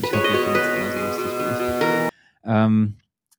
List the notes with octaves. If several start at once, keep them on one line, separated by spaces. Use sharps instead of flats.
B4
G#3 C#5
D#5
B2 C#5
B3 B4
B2
G#3
B2
B3
B2
E3 A#4